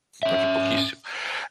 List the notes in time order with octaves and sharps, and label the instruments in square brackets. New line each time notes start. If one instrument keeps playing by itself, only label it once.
[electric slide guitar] C#4 E5